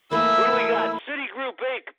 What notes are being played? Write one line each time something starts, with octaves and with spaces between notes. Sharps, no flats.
E3 A3 A#3 E4 A#4 E6